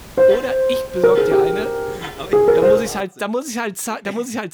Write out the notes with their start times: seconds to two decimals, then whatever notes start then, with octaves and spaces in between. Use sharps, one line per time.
0.17 C5
1.03 A#4
1.17 G#4
1.31 G4
2.33 G#4
2.48 A#4
2.62 C5